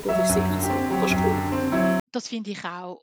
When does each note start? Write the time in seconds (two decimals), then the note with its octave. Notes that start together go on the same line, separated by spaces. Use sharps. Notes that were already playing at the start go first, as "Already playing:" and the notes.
0.08 F#3 E5
0.29 F#2
0.49 D3
0.63 G4
0.70 C4
0.90 F#3 G4
1.10 F#2
1.18 G4
1.31 D3
1.52 C4
1.72 F#3 E4